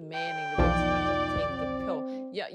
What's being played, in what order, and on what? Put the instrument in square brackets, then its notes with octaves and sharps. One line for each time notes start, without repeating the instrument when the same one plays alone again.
[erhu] G5
[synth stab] B1 E2 F3 [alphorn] D#4 [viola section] D5
[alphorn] C4